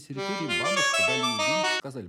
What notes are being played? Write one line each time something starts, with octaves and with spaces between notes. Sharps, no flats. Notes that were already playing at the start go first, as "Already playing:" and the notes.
G3
F4
D5
C#5
E5
A4
D6
D#4
F#4